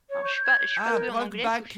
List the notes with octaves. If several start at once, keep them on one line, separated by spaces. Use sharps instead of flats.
C#5
G6
G#6
G6
A#4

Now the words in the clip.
Alors, je suis pas, je suis ah, pas en anglais.